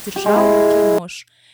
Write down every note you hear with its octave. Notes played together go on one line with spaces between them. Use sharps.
G4
G#3
E4